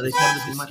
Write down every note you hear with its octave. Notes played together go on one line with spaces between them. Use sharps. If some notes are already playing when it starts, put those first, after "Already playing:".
B4 G5 G#5